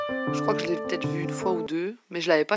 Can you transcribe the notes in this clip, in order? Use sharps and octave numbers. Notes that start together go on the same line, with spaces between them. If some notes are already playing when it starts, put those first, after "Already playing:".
Already playing: D5
C4
D3
A3
A3
C4
D3
C4
A3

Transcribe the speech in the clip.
Je crois que je l'ai peut-être vu une fois ou deux, mais je l'avais pas